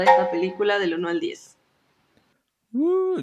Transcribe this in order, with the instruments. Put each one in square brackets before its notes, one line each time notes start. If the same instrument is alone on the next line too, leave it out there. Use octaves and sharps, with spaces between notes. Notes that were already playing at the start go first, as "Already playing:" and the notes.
[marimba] C5 F#5 G#5 A#5 A#6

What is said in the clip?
a esta película del 1 al 10? Uh,